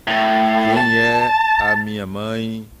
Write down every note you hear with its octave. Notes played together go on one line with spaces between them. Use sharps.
A2
A5